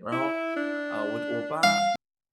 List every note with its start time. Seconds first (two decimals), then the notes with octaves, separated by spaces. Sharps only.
0.12 E4
0.57 D4
1.63 F5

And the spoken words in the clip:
然后，啊、我我把